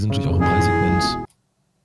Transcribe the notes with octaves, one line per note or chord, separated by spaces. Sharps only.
C#3
F1
F2 G#4
E3
E3
C#2
B2